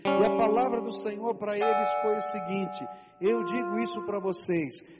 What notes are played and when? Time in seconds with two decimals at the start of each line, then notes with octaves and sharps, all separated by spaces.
0.05 G3 C#4
1.61 D5 F#5 G#5 E6
3.21 F4